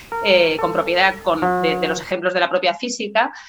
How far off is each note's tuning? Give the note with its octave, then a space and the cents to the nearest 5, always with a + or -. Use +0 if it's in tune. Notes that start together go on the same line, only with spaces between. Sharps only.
A#4 -20
A4 +25
F#3 -45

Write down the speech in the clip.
eh, con propiedad de, los ejemplos de la propia física.